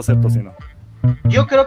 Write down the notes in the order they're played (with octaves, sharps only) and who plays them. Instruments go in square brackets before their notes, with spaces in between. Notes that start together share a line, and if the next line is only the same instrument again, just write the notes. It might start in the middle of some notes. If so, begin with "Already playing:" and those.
[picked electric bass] A#2
B2
A#2
A2